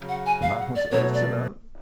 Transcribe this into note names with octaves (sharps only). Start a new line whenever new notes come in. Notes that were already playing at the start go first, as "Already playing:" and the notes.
Already playing: C#3 F#3 C#4
F#5
G#5
F5
F#5
D5
B2 F#3 A3 C#5
D5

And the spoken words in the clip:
Machmas uvtzina